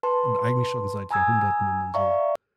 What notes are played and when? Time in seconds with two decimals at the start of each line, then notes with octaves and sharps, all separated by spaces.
0.03 B4 A5 C6
1.11 G#5 A#5 D#6 E6 G#6
1.94 D5 E5 F5 A#5 C#6